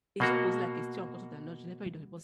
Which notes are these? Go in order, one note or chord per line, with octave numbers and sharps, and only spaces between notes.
B2 A#3 F#4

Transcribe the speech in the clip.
Et j'ai posé la question encore tout à l'heure, je n'ai pas eu de réponse